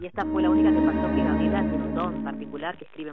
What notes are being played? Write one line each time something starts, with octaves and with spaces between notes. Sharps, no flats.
D#2 A3 C#4 D#4